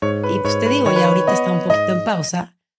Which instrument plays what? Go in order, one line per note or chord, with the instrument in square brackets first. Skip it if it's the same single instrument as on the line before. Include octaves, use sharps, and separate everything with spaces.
[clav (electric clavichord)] G#2 [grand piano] C#5
[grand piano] B4
[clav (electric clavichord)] G#2 [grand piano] C#5
[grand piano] B4
[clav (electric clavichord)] D#3 [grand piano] C#5
[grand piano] B4
C#5
[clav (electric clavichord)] B3 [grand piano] D#5
[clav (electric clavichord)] G#2 [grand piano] D#5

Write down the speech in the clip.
y pues te digo, ya ahorita está un poquito en pausa